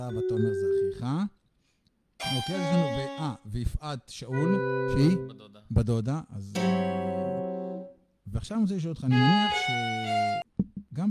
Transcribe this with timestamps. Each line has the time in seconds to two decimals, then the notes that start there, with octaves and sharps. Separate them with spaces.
0.09 F#4
0.37 G4
2.19 G5
2.52 C#4
4.33 C3 B4
6.55 F#3 C4 E4 G4 C#5
9.11 G#4
9.53 F#5
10.06 F5